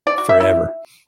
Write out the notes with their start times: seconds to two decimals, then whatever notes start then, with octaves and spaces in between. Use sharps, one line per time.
0.07 D5
0.18 F#4
0.29 E5
0.40 E4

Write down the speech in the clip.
forever.